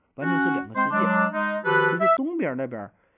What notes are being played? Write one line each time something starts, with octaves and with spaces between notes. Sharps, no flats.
C#4 F#4
G#3 C4 C5
F#3 G#3 D4
G#3 D#4
D#3 F3 F#4 G4 A4 B4
E5